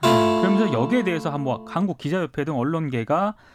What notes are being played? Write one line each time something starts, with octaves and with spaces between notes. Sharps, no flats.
A3 E4 F4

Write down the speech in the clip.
예. 그러면서 여기에 대해서 한번 한국 기자협회 등 언론계가